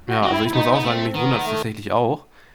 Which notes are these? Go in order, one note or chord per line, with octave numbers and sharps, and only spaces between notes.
F#4
C4 F#4
E4
E4
B3 D#4
B3
A3 C4
D#3 B3
A3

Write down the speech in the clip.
Ja, also ich muss auch sagen, mich wundert es tatsächlich auch.